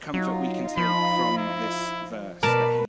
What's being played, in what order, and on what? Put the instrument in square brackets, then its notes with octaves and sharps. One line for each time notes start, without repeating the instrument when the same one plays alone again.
[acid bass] F#3 [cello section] D#4 F4
[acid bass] F3 [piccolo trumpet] B5
[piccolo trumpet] E4
[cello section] B2 B4 [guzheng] A#4 A5 [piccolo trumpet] D5